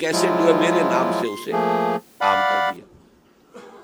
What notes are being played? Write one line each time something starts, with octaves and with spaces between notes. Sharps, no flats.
F3 F#3 G#3 E4 F4
C6
F3 A3 A#3 G#4
D5 F5 F#5 B5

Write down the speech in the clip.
کیسٹ جو ہے میرے نام سے اسے عام کر دیا۔